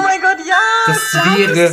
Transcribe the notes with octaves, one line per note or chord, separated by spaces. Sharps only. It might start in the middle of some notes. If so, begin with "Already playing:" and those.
Already playing: B6
G6
A6
G6
E6
D#6